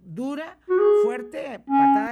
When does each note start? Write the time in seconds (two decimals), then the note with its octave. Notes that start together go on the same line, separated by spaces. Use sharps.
0.70 F#4
0.79 G#4
1.70 C#4